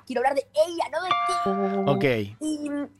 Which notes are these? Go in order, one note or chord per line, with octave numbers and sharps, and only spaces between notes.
F5 D6
G3